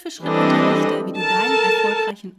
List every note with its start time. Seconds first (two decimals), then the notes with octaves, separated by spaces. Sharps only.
0.23 E3 G3 C4 D4 A4 D#5
1.18 A4 A#4 A5